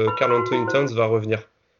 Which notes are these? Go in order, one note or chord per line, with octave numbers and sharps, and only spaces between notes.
B4 B5
B4
C6
F#4
E4
C5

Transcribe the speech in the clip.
Carl Anthony Towns va revenir.